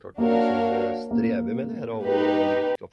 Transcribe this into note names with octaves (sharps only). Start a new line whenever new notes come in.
A#3 D4 F#4 A#4 C#5 F5
A#3
D#4 G4 B4